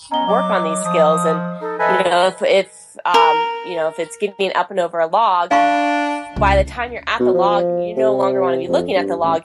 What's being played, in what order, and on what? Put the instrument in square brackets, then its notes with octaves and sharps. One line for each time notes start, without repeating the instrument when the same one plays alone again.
[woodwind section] B3 C#4 [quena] D#5 [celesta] A#5 G7
[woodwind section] F#3 [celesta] D#5 [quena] D6
[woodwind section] F3 [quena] D#6
[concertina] D#4 [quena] A4
[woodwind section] F3 F#3 D#5 [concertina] A4 B4 G#5 [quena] E5
[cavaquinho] A#4
[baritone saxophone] D4 [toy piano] F5 B5 C#6
[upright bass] C#2
[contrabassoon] B2
F3
C3
F2
G2
A1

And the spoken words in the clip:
work on these skills. And you know if if um, you know if it's getting up and over a log, by the time you're at the log, you no longer want to be looking at the log.